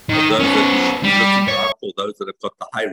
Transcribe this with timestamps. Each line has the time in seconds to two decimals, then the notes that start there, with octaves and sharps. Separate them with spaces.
0.09 D#3 D#4
0.39 B3 C#4
1.04 G3
1.48 C#5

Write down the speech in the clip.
are those that we should be looking out for, those that have got the high